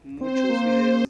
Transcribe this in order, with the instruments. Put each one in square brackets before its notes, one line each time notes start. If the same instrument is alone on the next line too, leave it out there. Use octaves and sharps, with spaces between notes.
[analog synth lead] C4 [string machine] C5
[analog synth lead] C4
A#3
[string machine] C5